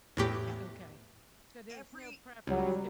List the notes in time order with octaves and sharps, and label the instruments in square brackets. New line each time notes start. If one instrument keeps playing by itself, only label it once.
[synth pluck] E2 A2 G4
[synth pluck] C#2 [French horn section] F#3 G3